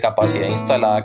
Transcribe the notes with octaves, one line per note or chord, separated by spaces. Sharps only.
A2 D#3 B3 A#4
A3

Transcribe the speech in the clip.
capacidad instalada